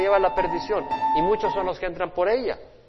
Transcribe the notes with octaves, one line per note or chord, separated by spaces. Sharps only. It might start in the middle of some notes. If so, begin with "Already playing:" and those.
Already playing: A5
A#5
A5
A#5